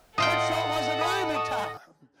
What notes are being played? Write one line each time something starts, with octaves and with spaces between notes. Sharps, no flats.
A2 F4 A4 D#5 F#5 G5 D#6
G#5 B5 D#6
A5 C#6 D#6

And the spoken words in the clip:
And so it was a gloomy time.